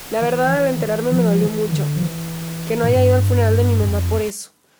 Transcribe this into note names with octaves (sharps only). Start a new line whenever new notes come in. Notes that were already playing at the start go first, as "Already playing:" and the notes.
E3
E3
E3
F3
E3
D3
F3
E3
A2
G2
F2